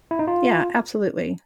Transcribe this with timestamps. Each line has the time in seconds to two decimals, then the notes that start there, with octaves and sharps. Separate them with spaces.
0.11 E4
0.19 D#4
0.28 F4